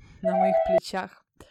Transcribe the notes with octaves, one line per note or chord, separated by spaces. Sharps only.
E5
G5
F#5
E5